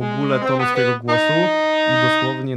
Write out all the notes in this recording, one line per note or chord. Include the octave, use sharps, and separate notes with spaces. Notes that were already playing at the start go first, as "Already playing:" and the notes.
Already playing: G#3
C4
B3
B3
D#4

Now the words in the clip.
ogóle tonu swojego głosu i dosłownie